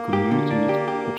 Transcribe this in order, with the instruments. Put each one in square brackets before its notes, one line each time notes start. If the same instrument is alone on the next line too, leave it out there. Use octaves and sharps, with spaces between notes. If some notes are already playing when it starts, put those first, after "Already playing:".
Already playing: [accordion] A#3
[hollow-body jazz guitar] G4
D3
D4
G4
G4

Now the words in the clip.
community niet op